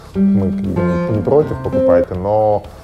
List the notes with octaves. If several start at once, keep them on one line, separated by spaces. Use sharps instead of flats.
G3
F3
A#3
C3
C4